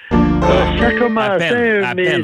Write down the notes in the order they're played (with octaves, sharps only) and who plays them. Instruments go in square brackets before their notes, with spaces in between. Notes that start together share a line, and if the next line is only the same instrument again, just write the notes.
[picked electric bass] G1 D2 F3 [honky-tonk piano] A#3 D4
[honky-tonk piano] A1 A4 C5
A3 D5 A#6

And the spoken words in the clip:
Euh, Ah, ça commençait, à peine, mais peine.